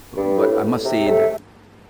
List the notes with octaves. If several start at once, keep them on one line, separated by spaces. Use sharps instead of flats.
G2
A2
C3
A3